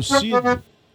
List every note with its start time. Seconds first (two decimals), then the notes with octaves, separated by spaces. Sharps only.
0.11 C#4
0.32 B3
0.44 B3